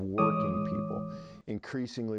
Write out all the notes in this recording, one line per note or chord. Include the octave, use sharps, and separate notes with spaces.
A2 E3 G#3 C#5 D6 D#6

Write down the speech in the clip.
working people, increasingly